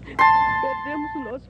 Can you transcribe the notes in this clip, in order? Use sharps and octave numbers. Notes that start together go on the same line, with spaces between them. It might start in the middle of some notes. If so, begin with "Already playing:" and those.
A5 C6